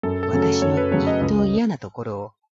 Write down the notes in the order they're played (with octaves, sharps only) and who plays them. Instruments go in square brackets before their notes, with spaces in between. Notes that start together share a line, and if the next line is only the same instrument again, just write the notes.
[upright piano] F#2 [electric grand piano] A4
[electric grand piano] A4
[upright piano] C#3 F#3 A3 C#4
[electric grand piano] A4
[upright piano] F#2 [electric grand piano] C#5
[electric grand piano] B4
[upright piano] C#3 F#3 A3 C#4 [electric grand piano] C#5
[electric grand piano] D#5
[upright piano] C#2 [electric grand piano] D#5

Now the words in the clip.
私の一等嫌なところ